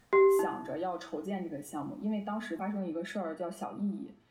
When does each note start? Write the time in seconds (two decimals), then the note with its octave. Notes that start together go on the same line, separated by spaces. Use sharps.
0.13 G4
0.39 E4